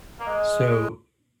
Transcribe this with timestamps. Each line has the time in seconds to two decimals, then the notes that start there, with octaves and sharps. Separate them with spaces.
0.20 A#3
0.27 G#3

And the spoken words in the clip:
So